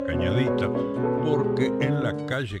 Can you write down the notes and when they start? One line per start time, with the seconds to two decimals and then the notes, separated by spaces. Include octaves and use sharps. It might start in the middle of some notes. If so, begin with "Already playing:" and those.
Already playing: C#4 C5 D5
0.12 B2
0.19 C5 D5
0.33 B2
0.47 B4 C#5
0.54 G#3
0.74 C#4 B4 C#5
0.96 B2
1.03 A4 B4
1.17 B2
1.31 G4 A4
1.38 G#3
1.59 C4 G#4 A#4
1.80 D3
2.02 D3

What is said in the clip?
Cañadita, porque en la calle